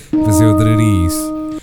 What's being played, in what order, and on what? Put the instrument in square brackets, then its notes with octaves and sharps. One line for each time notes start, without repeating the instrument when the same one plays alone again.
[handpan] D#4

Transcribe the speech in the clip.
Mas eu adoraria isso.